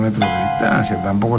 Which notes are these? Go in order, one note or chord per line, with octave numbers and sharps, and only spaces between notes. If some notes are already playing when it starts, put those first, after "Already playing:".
F5 F#5 G#5 B5 C6